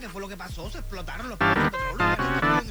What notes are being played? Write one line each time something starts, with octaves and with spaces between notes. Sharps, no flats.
G2 E3 C#4 G4 F5 A5
D#2 D3 G3 A#3 B3
C5
G#2 F3 F4 D#5 A5
C3 C#4 F#4
D3 E3 B3 D4 A4